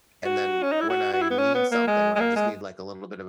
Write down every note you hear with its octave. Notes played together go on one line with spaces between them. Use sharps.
F#4
C#4
D#4
E4
F#4
F#4
E4
B3
C#4
B3
A#3
G#3
G#3
A#3
G#3